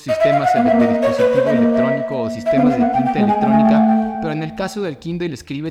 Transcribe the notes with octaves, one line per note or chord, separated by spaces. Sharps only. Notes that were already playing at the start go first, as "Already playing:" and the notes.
D#5
E5
F5
F#5
A#3 F5
B3
E5
A#3
D#5
C#5
B4
C5
E5
A#3 D#5
E5
E5
C4 F5
B3
F5
A#3
F#5
G5
G5
G#3
G#5
A3 G5
G#5
G5
F#5
G5